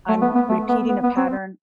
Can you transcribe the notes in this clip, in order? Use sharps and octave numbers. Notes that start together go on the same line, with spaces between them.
A3
B3
B3
A3
B3
B3
B3
C4